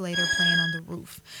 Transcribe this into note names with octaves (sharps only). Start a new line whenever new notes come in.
G#6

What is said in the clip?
later playing on the roof.